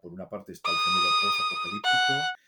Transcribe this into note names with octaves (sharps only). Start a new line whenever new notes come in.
D#6
F#5